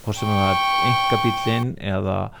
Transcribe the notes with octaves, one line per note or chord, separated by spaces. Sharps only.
G5 C#6